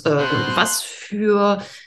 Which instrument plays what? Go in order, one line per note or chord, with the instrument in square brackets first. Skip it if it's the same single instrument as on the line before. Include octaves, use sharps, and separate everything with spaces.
[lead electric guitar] B2 [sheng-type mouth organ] C5 [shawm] C6 [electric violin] F#6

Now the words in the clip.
Äh, was für